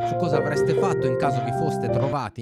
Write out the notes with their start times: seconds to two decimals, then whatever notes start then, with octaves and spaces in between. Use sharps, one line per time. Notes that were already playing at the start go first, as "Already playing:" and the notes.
Already playing: A#2 F5
0.11 C5
0.22 G3
0.33 A#4
0.55 C3 G4
0.77 A#4
0.88 F3
0.99 C5
1.21 C3 F5
1.44 G5
1.55 G3
1.87 A#2 D5